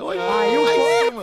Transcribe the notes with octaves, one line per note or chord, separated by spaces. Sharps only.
A#4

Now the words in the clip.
Hoje Aí o em cima.